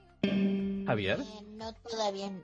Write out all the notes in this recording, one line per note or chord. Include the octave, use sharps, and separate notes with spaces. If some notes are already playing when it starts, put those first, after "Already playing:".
G3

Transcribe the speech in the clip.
Javier, Eh, no todavía.